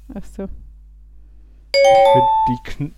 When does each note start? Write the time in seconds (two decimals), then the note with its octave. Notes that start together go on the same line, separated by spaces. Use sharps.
1.74 C#5
1.85 G5
1.95 C#5
2.05 A5